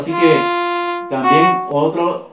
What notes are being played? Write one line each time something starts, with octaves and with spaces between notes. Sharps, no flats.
F4
F#4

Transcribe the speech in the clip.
así que también otro,